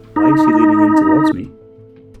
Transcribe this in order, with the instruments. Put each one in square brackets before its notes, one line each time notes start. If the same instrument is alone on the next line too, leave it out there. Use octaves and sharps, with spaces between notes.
[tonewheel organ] D#4